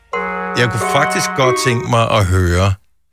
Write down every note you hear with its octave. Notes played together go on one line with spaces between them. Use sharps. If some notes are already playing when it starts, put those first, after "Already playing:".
F#3 G#4 A#4 F#5 C6
G4 G#4 D#5 E5 F#5 C6
D#4 F#4 G4 F5 C#6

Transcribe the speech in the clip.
jeg kunne faktisk godt tænke mig at høre,